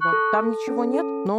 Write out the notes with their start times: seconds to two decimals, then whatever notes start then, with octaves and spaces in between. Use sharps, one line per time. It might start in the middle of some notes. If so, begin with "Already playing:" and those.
Already playing: C#6 F#6
0.13 A4
0.40 A4
0.67 C#4
0.94 A4